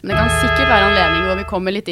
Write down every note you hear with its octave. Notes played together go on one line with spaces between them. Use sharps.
A1 D#2 G#4 A4 E5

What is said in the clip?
Men det kan sikkert være anledninger hvor vi kommer litt